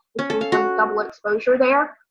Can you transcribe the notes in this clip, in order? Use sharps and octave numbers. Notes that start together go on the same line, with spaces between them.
C#4
A4
F5
F#4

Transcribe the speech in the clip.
It's doing some double exposure there.